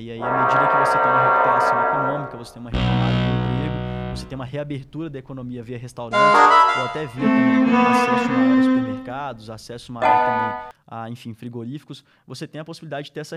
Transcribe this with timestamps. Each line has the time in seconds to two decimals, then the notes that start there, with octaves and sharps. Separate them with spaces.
0.20 C2 G#2 C#3 F#3 G3
2.74 B1
6.13 G#3 F5
6.34 D4 F#4 G#4 A#4
6.50 E5 B5
6.68 F5
7.18 A3 C4
7.65 A#3 B3
8.28 C4
10.02 B3 D#5 F#5 A5